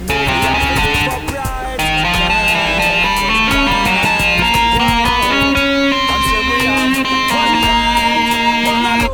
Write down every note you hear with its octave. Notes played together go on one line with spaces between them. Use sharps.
C#3
C3
C#3
D3
D#3
F3
F3
E3
F3
G3
A3
C#4
G3
F#3
F3
A#3
A#3
B3
C#4
C#4
C4
C4
A#3
A#3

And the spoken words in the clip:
know me have to live upright. Life, one life, yo. And say we have one life,